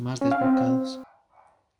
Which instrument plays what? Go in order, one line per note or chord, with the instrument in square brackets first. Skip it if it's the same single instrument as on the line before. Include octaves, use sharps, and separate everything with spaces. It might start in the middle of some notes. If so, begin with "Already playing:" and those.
[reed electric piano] C#4
F5
C4